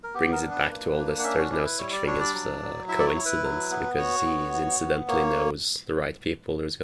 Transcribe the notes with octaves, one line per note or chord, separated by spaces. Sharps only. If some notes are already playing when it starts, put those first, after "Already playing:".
A#4
B3 G4
A#4
D4
B4
A#3
D4
F#5
C#4 E5
F#4
E4 G4
B4
G3 C#5
D5
D4 C#5
D5
F#3
F#3
E4 E5
D5
C#5
E4
B4
F#3
B3
F#4 C#5
B3
F#4
B3
A#3 C#5